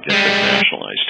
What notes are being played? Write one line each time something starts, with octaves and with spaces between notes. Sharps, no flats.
G3 G#3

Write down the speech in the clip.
get this nationalized